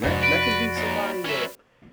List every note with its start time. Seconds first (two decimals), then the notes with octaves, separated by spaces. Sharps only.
0.04 F2 G#2 C3 F#4 D5 B5
0.23 B4 D7
0.77 D#2
1.26 C#4 E5